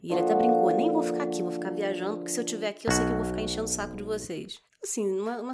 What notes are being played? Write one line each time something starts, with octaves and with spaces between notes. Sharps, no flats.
D3 F3 A#3 F#4
B1 F#4